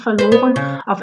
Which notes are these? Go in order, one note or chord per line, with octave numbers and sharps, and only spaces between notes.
B4 C5
B3
C#3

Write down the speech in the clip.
verloren auf